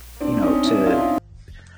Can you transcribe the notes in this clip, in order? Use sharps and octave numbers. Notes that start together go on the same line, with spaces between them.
C4 D4
C#4 D#4
D4 E4
D#4 F4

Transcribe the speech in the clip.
you know to